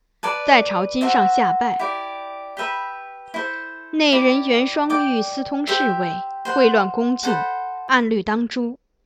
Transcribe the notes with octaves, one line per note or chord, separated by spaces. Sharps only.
B4 D5 A5
F#4 C5 E5 A5
E4 G4 D5
G4 B4 E5 B5
E4 A4 C5
E4 G4 D5
D5 G5 D6
G4 C5 E5
C5 F#5 C6
A4 C5 F#5 B5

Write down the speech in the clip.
再朝金上下拜。内人袁双玉私通侍卫，秽乱宫禁，按律当诛。